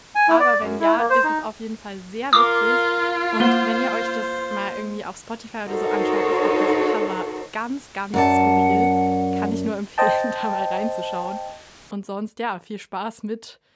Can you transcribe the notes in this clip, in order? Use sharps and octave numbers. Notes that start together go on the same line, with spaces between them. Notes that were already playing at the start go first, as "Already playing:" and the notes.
G#5
E4
D5
F#2
E4
A#3
C5
D#4
F4 A#4 F5 D6
A#3 C5 G7
D#4 F#4 A4 A#4 C5 C#5
F#2 D5 F#5 A5
C5 D#5 G5 A5